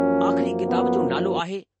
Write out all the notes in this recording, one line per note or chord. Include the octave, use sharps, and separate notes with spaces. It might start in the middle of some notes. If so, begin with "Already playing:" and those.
Already playing: F#2 F3 A#3 C#4
B3